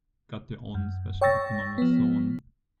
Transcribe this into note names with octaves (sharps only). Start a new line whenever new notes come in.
F#2
C#5 G5 C#6 E6 A6 A#6
F3 B3